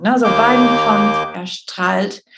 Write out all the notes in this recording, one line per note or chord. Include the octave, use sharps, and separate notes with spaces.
D#2 A#3 D6 G6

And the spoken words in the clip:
Ne? So Biden kommt, er strahlt.